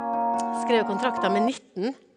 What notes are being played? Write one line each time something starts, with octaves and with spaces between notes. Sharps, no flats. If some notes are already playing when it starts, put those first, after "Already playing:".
Already playing: A#2 A#3 C#4
D#4
A#3 F#4
A#4
A#2 A#4
F#4
F#3 F4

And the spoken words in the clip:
skrevet kontrakter med 19